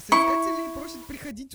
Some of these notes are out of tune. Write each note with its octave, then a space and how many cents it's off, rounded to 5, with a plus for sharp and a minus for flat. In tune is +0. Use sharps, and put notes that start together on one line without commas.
E4 +0 C#6 +0